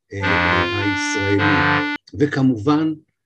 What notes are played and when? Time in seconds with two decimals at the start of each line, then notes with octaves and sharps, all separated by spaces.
0.21 F2 F3 D4
0.50 F4
0.80 D4
1.37 G2 D3 F3 D4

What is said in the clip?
הישראלי. וכמובן